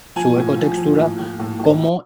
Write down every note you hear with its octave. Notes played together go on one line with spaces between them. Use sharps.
F3 G#5
A2
F3
F3
A2
A2
A2
A2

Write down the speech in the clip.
su ecotextura, como